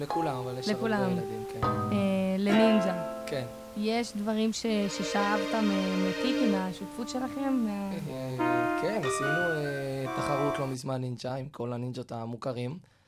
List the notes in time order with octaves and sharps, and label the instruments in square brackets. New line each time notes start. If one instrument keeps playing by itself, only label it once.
[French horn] G4 [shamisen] G#5
[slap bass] G#2 B2 A3 [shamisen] B3 D#4
[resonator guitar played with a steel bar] A3 C4 E4 F4
[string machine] D4 A#4 C5 D#5
[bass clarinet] D4
C3
[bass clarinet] D#4 [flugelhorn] F4
[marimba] G4 [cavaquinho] D#5 D6 D#6
[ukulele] D#4 F4 [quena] F#6
[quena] G6
[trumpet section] D4 C5 E5 [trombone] E4 [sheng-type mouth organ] F#4 D6